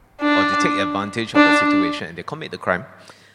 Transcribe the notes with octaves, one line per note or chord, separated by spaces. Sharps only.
D4
D4